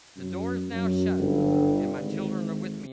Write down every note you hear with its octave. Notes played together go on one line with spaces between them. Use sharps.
F#2
F#2
G1
G#1